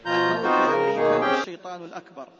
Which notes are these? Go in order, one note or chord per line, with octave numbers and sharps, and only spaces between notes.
B2 F3 F4 A#5 G6
B3 C4 D#4 F4 F#4 C5
C#3 A#4
B2 D#3 A#3 D#4 G#4
C4 C#4 G4 G#4 G5